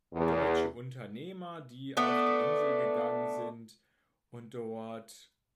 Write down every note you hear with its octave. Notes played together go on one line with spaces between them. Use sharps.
E2
A3 B3 D4